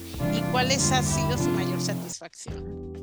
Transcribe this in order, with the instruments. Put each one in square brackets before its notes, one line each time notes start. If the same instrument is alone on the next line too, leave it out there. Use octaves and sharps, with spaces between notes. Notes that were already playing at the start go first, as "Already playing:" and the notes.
[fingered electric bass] C3 E3 G3 [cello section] D4 F4
[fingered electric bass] E2 D3 G3 A#3 [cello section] D4 F4
[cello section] E4 G4
[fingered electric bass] C3 F3 C4 [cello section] D4 F4